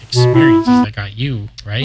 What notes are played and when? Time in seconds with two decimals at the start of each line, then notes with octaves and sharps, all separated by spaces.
0.15 B2
0.34 E4
0.67 B3